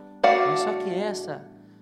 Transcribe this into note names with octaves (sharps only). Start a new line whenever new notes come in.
A3 F#4 D5 F5